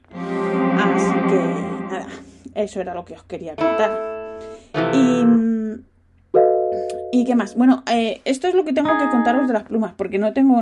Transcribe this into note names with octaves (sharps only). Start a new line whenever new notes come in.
F3 F#3 G#3 C4 C#4 G4
A3 E4
C3 E3 F3 A3
F#4 A4 B4 D#5 F5
D#4 G#4